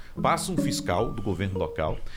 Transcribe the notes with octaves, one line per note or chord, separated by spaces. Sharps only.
F2 E3 G#3
D#3 F3 G3 C#4 D4 C#5
D6
A#4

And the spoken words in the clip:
passa um fiscal do governo local,